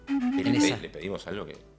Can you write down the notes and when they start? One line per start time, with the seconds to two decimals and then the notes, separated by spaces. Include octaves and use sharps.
0.08 C#4
0.20 B3
0.32 C#4
0.43 C#4
0.55 D4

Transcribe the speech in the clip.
¿Y en le, esa. pedí- le pedimos algo que